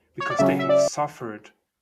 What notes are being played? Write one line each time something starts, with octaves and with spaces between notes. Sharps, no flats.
C#5
D5
C#3 F#3 C#4 E5
E5
D5